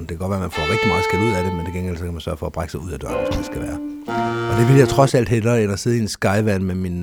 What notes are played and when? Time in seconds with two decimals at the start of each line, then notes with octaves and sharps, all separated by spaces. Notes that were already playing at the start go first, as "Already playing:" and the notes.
0.52 A4
3.09 D4 B4 C5
3.38 D4
4.08 A#2 A#3